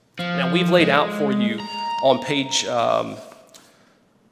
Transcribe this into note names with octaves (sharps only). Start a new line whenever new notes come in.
F3
G#3
A#5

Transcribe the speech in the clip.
Now, we've laid out for you on page um,